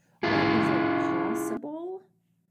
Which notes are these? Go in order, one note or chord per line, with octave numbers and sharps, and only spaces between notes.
E4 F4 G#4